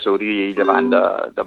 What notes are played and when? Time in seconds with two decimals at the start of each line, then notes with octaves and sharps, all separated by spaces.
0.57 C#4
0.64 G4
0.72 B3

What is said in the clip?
sud i llevant de, de